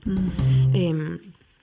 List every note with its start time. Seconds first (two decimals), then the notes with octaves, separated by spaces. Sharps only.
0.05 E3
0.17 G2
0.28 F3
0.39 C3